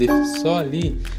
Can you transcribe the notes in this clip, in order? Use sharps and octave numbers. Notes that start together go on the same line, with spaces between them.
D4 D5 G#5 C#6